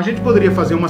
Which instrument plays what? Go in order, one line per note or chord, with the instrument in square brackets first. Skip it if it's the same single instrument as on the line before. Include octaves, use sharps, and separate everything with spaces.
[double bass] G#1 F#3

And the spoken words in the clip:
gente poderia fazer uma